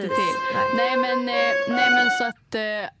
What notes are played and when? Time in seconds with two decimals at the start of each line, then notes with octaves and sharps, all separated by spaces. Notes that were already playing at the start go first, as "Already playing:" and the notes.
0.10 C5
0.51 C5
1.34 C#5
1.74 F#5